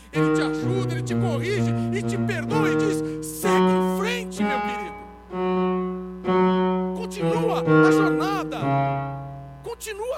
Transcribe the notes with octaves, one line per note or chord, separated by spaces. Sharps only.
D#3
B2
A#2
A#2
A#2
D#3
F#3
G#3
F#3
F#3
E3
D#3
C#3